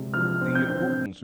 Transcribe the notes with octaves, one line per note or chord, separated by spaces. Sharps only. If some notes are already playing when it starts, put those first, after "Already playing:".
Already playing: C3 G#3
F3 F6
C4
G6
C4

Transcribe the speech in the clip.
The importance